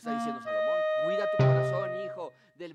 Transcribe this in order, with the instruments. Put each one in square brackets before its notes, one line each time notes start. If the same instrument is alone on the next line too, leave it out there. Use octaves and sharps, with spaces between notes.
[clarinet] A#3
D#5
[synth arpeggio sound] C3 C4